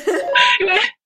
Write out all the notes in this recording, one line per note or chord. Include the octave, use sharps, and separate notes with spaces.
C#5
F5
C#5
B5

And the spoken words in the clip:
因为